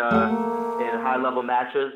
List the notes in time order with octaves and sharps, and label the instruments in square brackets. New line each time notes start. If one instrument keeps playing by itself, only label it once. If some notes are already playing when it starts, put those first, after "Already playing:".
[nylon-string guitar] A3 F#5 [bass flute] G4
[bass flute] A#3